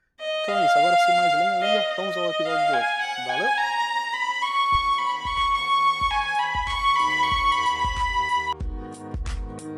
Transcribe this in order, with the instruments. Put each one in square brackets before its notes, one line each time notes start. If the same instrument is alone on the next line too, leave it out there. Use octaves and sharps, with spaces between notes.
[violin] D#5
F5
D#5
D#5
F5
G#5
F#5
G#5
A#5
B5
C#6
B5
C#6
C#6
G#5
B5
C#6
B5
C#6
B5
B5